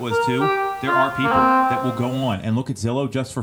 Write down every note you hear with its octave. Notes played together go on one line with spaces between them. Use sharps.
A#4
G4
F4
A#3
C4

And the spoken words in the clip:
was too there are people that will go on and look at Zillow just for